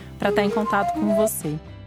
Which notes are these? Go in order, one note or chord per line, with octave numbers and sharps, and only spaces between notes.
G#4
G#4
A#4
C6
F5
D#4
E5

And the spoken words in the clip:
para estar tá em contato com você.